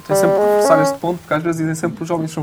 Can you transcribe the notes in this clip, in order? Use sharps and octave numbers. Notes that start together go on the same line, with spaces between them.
G3
G#3
C#4